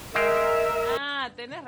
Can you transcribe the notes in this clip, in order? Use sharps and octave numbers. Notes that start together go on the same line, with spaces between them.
G#3 A#4 E5 F5 G5